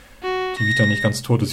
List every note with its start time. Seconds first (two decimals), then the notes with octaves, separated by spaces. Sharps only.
0.23 F#4
0.59 A#6